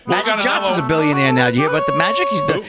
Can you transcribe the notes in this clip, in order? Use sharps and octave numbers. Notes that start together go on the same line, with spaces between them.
B3
A3
G3
A3
G3
A3
A3
D4
F#4
A4
B4
G4
B4
C#5